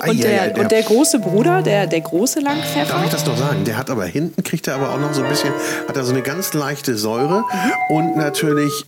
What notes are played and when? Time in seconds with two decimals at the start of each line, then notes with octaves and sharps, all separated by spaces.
0.18 E5
1.19 D#3
2.49 D#3 D5 F5
4.74 G4 A#4 E5 G#5 A#5
4.89 D#4 F4 B5
5.20 A4 C#5 D5 E5 A#5
5.50 A#4
6.08 G#4 C#5 D5
7.18 G5
7.31 B5
7.50 F#5
7.68 C7
7.81 F#5
7.99 E4
8.17 G4
8.38 A4
8.51 D#6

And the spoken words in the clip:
und, der, der, und der große Bruder, der, der große Langpfeffer. Darf ich das noch sagen? Der hat aber hinten, kriegt er aber auch noch so ein bisschen, hat er so eine ganz leichte Säure mhm. und natürlich...